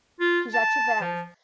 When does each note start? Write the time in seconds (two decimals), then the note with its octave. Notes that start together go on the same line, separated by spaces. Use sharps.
0.20 F4
0.53 A5
1.01 F3